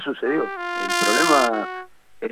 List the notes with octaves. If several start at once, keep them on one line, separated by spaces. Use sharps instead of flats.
G4
F4
F4
F#4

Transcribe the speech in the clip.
sucedió. El problema es